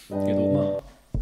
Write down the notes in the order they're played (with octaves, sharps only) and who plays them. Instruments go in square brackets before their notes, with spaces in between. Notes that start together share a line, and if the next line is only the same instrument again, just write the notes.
[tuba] G2 [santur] D4 G4 B4 D#5